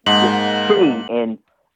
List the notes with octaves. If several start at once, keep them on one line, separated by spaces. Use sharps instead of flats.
G#2 A#3 D#5 F#5 A5 F#7